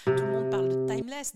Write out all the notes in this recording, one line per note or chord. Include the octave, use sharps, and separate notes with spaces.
C3